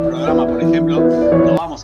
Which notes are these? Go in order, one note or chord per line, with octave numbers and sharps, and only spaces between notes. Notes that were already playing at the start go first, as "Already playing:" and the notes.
Already playing: E3 D5
B3 E4
E3
B3 E4
D5
E3 C#5